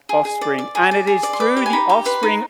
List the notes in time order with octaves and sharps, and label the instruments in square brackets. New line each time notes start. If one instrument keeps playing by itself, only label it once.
[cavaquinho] G#4
G#4
D5
D5
G#4
D5
G#4
D5
C6
B4 D6
G4
G#5
D#4 B5
G4
B4 C6
D#4